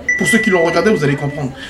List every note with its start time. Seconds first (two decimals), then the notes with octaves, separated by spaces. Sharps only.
0.09 B6